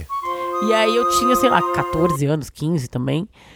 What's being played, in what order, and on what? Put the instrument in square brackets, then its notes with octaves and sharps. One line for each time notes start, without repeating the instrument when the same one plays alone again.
[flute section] C#6
F4 C5 C6
C6
D#6
F4 C5
A#5
C6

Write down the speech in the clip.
É. E aí eu tinha, sei lá, 14 anos, 15 também.